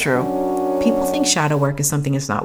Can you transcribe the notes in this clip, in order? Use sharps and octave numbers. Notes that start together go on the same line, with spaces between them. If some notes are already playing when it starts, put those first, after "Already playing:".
F#2 F#3 C#4 D4 F#4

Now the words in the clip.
true. People think shadow work is something it's not.